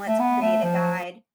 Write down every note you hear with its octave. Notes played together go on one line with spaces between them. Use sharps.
A3
B3
A3
F3